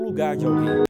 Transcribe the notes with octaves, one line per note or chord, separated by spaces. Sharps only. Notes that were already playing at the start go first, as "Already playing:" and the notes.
Already playing: F#4
G#2
D#3 B3
D#4
F#4
G#4